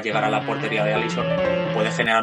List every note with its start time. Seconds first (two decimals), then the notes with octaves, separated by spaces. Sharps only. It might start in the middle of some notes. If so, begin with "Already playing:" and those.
0.13 D3
0.22 C#3
0.41 C#3
0.60 D3
0.78 D#3
0.95 E3 A4
1.11 F3
1.20 E3 C#5
1.30 D5
1.38 F#3 C#5
1.44 F3 C5
1.64 D#3
1.69 E3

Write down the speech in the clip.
llegar a la portería de Allison, puede generar